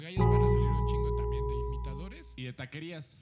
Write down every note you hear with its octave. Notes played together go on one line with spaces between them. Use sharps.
A#1 F#3 G#4 B5